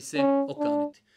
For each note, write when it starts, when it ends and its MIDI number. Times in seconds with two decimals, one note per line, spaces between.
0.16 0.43 61
0.58 0.84 62